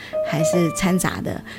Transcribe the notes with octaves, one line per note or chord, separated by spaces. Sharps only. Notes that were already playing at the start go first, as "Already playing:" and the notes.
D#5
E5
D#5
D5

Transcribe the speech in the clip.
还是掺杂的，